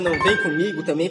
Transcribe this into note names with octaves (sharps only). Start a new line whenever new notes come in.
A6
C#7
C6
G6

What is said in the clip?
não vem comigo também